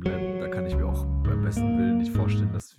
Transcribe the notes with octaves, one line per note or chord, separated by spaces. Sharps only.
F#3
C#2
G#2
A#3
G#2